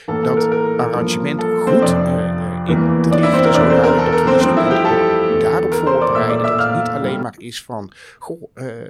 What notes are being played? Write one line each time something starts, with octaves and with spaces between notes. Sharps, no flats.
A2 E3 A#3 A4
A4
A#4
A#4
G2 F3 A#3
A4
C4 C5
F2 C3 F3 D4 D5
E2 E3 A#3
D4 D5
E4 E5
C4 C5
A#4
E2 D3 A3 D4 D5
C4 C5
A#4
A4
A#4
C4 C5
G2 F3 A3 C4 C5
E4 E5
G4 G5
A4 A5
E2 D3 A3
A#4 A#5
C5 C6
D5 D6
A#2 A3 E5 E6
D5 D6
E5 E6
F5 F6
D3 G3